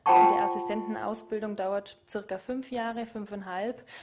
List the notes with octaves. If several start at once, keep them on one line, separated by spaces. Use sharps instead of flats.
F4 C5 F#5 G5 A5 C#6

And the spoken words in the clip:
die Assistentenausbildung dauert circa fünf Jahre, fünfeinhalb,